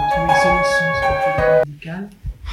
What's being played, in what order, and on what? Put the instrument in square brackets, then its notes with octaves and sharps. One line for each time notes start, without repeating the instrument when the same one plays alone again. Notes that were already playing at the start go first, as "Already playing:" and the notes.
Already playing: [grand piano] G#5
[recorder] C#5
[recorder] C#5 [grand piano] G#5
[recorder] C#5 [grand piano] G5
[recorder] C#5
[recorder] B4 [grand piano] D#5